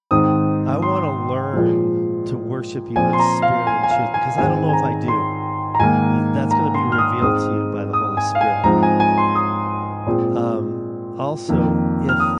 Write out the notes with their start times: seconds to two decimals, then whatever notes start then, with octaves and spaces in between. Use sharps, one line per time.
0.11 G#2 D#3 C4 D#6
0.82 C6
1.53 A#2 F3 G#3
2.96 A#2 F3 C4 G#5
3.13 C6
3.19 A#5
3.42 F5
3.67 G#5
3.83 G#5
3.91 F5
4.14 G#5
4.38 G#2 D#3 G#3 C4 G#5
4.69 G#5
4.73 A#5
5.08 C6
5.75 A#5
5.79 G#2 D#3 A#3 G#5
6.51 A#5
6.74 C6
6.92 F6
6.98 D#6
7.22 G#2 G#3 C4 D#6
7.93 D#6
8.17 G#5
8.35 F5
8.41 G#5
8.64 G#2 F3 G#3 C4 A#5
8.83 G#5
9.00 G#5
9.18 C6
9.35 D#6
10.07 A#2 G#3 C4
11.48 F2 D#3 A#3
12.09 F6
12.20 D#6